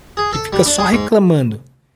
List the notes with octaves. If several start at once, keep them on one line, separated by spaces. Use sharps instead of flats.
G#4
A4
G3
D4
G#4
G#2